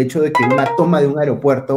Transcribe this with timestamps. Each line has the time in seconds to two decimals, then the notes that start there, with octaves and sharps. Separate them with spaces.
0.35 B5
0.43 G#4
0.50 C5
0.58 F5
0.66 A#4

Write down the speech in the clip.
hecho de que una toma de un aeropuerto